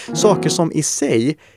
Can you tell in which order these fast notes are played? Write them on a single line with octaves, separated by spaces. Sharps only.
A#3 E3 C4 F#3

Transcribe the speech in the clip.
Saker som i sig